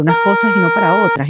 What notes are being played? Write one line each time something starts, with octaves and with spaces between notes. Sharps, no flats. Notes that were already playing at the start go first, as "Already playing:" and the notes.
A#4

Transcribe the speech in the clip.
unas cosas y no para otras.